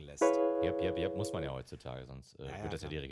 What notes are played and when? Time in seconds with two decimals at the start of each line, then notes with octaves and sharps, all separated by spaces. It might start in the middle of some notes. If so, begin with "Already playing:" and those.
0.21 E4 G#4 B4 C#5 F5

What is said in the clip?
lässt. Jep, jep, jep, muss man ja heutzutage, sonst äh, Ja, ja, wird das ja direkt